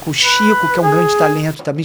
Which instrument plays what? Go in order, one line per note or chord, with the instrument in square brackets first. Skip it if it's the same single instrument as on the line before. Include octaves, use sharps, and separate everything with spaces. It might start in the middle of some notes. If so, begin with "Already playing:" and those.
[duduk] B4
G#4